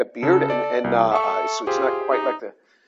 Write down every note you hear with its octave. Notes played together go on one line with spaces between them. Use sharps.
C#3 A4
D5
C2
A4 E5 C#6
F4 G4 G#4 C5
D#4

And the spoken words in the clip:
a beard, and and uh, uh, so it's not quite like the